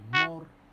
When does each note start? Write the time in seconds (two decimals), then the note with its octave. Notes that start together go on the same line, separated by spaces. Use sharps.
0.14 F#4